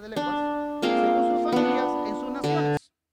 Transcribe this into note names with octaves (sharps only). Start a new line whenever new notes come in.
D4
G#3 A#3 C4 F4
B3 D4
D3